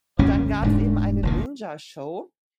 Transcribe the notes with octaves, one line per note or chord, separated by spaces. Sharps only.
G#1 D2 F#3 C#4
E1 G#2 D4
F1 A#1 D#3